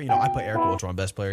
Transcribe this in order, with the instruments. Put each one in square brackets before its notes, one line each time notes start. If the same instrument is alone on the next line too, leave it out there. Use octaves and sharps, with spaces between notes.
[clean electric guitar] B2 [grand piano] G5
[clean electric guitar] B3 E4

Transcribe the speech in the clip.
You know, I put Eric Wilcher on best player.